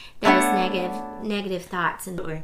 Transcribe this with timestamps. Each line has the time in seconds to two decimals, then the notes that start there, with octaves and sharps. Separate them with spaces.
0.25 A3 B3 D4 C#5 F#5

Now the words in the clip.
those negative negative thoughts and